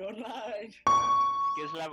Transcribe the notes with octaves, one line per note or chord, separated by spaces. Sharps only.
C#6